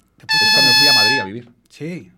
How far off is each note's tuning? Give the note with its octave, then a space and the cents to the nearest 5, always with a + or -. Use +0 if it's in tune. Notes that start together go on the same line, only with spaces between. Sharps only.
A5 -30